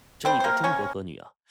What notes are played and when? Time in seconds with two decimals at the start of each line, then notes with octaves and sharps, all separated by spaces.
0.25 G3 C4 C5
0.40 C5
0.44 C3 A#3 A#4
0.64 A#3 C#4 C#5